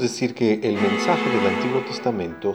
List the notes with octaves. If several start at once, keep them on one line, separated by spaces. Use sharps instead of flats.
A3 B3 F#4 G#4 A4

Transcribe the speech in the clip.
decir que el mensaje del Antiguo Testamento